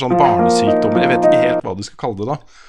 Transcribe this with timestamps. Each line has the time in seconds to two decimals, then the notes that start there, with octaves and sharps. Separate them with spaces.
0.10 F3
0.39 A#3
0.67 D#4
0.95 F3
1.23 D#4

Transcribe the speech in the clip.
sånn barnesykdommer. Jeg vet ikke helt hva du skal kalle det da.